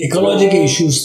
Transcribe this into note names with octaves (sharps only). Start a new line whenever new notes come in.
G#2
E3
D3
G3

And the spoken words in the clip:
इकोलॉजी के इश्यूज़